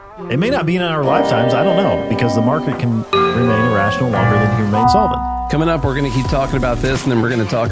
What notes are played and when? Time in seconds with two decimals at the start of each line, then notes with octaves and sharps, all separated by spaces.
0.18 F3 G4
1.03 C#2 E3 G3 A#3 B3 D#5
2.13 G3 B3 D#5
3.13 F1 A#3 G4
3.46 B3 C#5
4.13 B1 A#2 D5
4.74 B3 B4 A#5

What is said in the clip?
It may not be in our lifetimes. I don't know because the market can remain irrational longer than you can remain solvent. Coming up, we're going to keep talking about this, and then we're going to talk